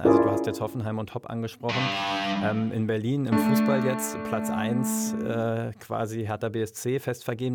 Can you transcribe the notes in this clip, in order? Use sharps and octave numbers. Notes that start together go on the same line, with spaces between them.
C#4 E4 F4 G#4 A#4 D5
G2
A3 D4